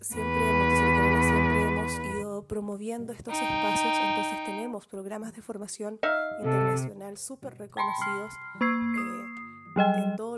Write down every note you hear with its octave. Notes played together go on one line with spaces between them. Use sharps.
E2 B4
D#4 G5
D#4 E5 F5
C3 A4
G5 A5 B5 C6
C6 F6 C7
A#3 C#6 E6 G#6 C7
D#6 C7
F#3 G3 D#5 G5